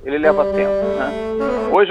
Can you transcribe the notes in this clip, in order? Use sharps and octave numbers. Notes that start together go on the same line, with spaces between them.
G3
G3
A3
C#4
B3
A3